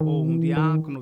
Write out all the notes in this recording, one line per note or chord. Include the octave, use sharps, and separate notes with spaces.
D#3
E3
D#3